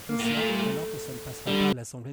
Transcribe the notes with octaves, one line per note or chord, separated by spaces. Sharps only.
A#3
A2
A#2 A#3
A3
G3
A3
D3 G3